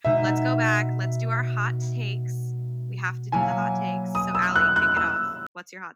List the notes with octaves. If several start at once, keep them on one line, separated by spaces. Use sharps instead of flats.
B2 G#3 D#4 E5
F#3 A#3 E4 G#5
D#6
E6
F#6
F#6
E6